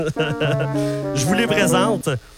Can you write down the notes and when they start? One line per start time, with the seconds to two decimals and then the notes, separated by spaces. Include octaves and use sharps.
0.16 A#3 D4
0.45 C#3 A3
0.63 A3
0.74 G#3 D4
1.03 G3 D4
1.25 F#3
1.32 B3
1.47 D#3
1.62 B3
1.69 E3
1.84 D3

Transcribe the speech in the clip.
je vous les présente.